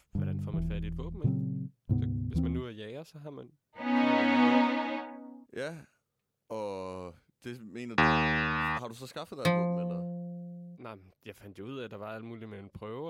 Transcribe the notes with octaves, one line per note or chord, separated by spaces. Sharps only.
G2 D3
D#1 E3
A#2 C#3 F#3 C4
D2 G#2 C3 B3
D#2 E3 B3 C4
B3 C#4 D#4
D#2
F3